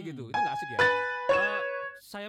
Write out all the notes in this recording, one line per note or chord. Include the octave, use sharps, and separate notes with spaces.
G#5
B4 F#6 A6
C#5 G#6 E7